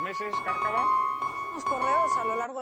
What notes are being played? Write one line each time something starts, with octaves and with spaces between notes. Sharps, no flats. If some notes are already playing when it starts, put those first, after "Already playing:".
Already playing: C#6
C#6
D#6
C#6
C6
C#6
C#6
C6
C#6